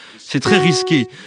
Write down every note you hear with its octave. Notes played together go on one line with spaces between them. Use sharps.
F#4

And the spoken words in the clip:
C'est très risqué.